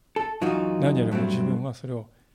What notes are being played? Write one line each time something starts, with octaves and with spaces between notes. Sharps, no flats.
A4
F#2 E3 D#4 F4 F#4
G2 F#3 A3 C4